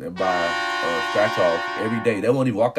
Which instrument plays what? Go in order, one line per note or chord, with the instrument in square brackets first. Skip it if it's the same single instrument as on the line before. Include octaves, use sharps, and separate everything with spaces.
[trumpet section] D4 F4 F#4 G5 A#5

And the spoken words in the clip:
and buy uh, scratch offs every day. They won't even walk